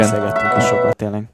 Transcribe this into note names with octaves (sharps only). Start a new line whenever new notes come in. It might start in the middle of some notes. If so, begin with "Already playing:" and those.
Already playing: F#3 E5 F#5
A3
E5
F#5
B2 E5